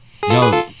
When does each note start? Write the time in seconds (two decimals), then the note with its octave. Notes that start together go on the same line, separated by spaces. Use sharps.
0.23 G#4
0.30 F4 A4
0.42 G#4 B4
0.52 F4 A4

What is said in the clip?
比较